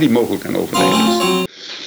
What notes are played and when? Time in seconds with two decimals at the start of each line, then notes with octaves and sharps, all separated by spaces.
0.74 C#3 F#3 B3 F5 C6
0.91 A3 C4 C#4 G4
1.07 F4
1.20 F#3 C4 C#5